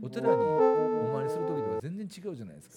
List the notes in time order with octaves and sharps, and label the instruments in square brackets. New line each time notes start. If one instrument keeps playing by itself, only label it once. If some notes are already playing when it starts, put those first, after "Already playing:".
[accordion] C3
C4 A#4
D#3
C4 A4
D#3
D#3
A3
D#3
C4
A2